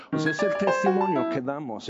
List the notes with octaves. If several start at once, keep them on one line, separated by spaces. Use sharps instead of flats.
D#3
G#6
D5
D5
C5
F#4
A5
E4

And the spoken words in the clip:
O sea, es el testimonio que damos.